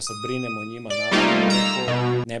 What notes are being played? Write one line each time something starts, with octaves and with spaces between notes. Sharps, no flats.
D#6
D5
G3 A3 A#3 D#4 F4
A#5 E6
B2